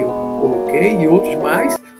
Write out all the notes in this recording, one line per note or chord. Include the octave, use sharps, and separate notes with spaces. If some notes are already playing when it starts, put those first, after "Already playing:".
Already playing: B2 G#3
B3
B3
A#3
F#3
A#3
D#4
G3
B3
E4
F#3
E4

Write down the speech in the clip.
eu coloquei e outros mais,